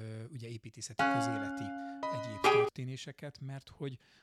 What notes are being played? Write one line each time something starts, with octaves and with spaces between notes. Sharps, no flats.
C#4 F5 F#6
D#5 B5
G4 G#4 G5